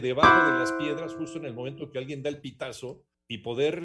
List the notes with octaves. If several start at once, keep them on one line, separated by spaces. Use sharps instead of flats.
E4 C5 F#5 D6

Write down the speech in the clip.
debajo de las piedras justo en el momento que alguien da el pitazo y poder